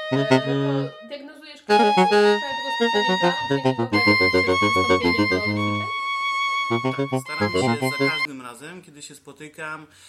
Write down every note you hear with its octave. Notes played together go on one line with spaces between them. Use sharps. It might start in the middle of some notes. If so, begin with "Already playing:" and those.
Already playing: D#5
C3
C#3
C3
C#3
G#3 G#5
A#3
G#3
F#3
G#3
A#5
A#3
G#3
F#3
F3
C#3
C3
A#2
G#2 C6
G#2
F#2
F#2
F#2 C#6
G#2
F#2
F#2
F2 C6
G#2
F#2
G#2
C#6
A#2
C3
C#3
C3
C6
G#2
F#2
C3
A#2
C3 C6
C#3